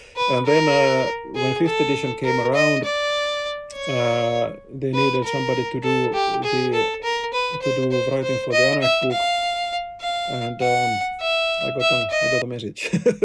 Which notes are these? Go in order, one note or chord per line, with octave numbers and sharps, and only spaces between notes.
B4
A#4
G#4
A4
A#4
D#5
D5
C#5
B4
A#4
A4
G4
G#4
A4
A#4
B4
C5
C5
C5
D#5
E5
F5
F5
F#5
E5
E5
D#5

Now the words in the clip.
And then uh, when fifth edition came around, uh, they needed somebody to do the to do writing for the Anarch book, and um, I got an I got a message,